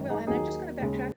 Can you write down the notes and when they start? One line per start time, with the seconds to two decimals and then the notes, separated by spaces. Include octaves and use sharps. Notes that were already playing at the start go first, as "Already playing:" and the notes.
Already playing: G#1 F#2 D#3
0.09 D#4 G#4
0.27 D#2 D#3 F#3 A#3 D#4 G#4
0.80 D#2 C#3 G#3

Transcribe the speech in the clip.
will. And I'm just going to backtrack